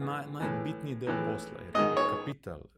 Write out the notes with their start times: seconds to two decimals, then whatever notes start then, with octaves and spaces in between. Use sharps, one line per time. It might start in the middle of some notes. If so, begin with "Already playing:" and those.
Already playing: G#2 E3
0.40 A2 E3
1.07 A2 E3
1.74 G#2 D#5
1.79 D#3
1.97 C#5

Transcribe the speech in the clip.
naj, najbitniji deo posla, jer kapital